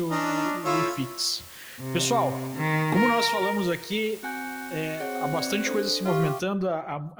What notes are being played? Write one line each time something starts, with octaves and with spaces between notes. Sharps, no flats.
C#4 D4 D#5 A#5
A3 E4 F4 C#5
C3
D#3
A#4
C4 F#4 G#5 G6
F#4
C4 G#4 C#5 F#5
B4 D5
D4 A4 C5
F4 G4 E5 F5 C#6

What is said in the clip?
o, o IFIX. Pessoal, como nós falamos aqui, é, há bastante coisa se movimentando.